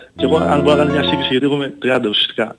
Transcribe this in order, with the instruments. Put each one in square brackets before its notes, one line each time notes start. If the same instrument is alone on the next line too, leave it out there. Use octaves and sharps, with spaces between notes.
[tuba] F2 [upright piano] E4
[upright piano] F4
E4
F4
C#5
A5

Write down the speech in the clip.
και εγώ αν μπορώ να κάνω μια σύγκριση γιατί εγώ είμαι 30 ουσιαστικά.